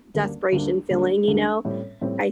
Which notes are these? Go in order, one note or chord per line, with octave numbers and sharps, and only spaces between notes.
D2 D3 G3 A#3 D4
D2 D3 G3 A#3 D4
D2 D3 G3 A#3 D4
D2 D3 G3 A#3 D4
A2 G3 C4
A2 G3 C4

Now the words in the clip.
desperation feeling you know? I